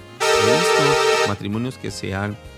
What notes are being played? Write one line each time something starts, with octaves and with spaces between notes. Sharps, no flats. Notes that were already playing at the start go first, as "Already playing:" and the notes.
G4 A4 A#4 D#5 E6